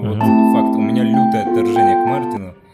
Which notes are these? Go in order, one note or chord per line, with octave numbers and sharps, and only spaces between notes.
A3 C4 E4 G4 A5
G5
B3 F4 A4
G5
A5